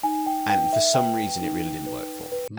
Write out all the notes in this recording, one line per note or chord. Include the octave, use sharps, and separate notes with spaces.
D#4 G#5
G5
B4 G5
E5
B4 G5
D#4
B4
B4